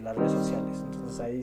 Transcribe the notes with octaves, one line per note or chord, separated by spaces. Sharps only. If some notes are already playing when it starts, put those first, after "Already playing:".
D#3 G3 C4 D#4